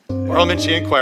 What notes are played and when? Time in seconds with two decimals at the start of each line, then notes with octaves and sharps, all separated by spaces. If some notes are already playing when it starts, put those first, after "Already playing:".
0.09 G2 C4 C5
0.33 F2 D4 D5
0.57 G2 D#4 D#5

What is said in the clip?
Parliamentary inquiry.